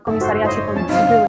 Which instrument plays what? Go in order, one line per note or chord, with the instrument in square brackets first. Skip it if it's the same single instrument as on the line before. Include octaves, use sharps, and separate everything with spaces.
[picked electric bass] F#1 G#2 [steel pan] A4 [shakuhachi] E5
[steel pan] F#4 C5
[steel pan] E4 C5 D#5 [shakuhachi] C#5
[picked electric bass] E2 F3 [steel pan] C#4 A5
[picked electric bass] C2 G2 F#3 [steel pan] C4 D#4 [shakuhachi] F5
[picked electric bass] G#2 D3 D4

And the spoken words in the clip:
komisariacie policji, były